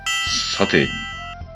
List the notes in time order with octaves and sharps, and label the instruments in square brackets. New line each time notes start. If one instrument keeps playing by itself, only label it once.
[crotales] E6 B6 E7 F7 G7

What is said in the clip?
さて、